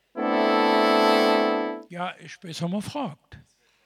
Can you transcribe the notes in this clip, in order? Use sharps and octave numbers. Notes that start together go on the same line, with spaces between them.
A3 B3 C4 D4 E4 A4